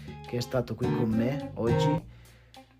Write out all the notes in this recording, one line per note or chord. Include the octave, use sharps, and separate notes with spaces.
G#4
B2 D3 D#3 A3 B3
C4 C#4
C3 D#3 A#4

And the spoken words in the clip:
che è stato qui con me oggi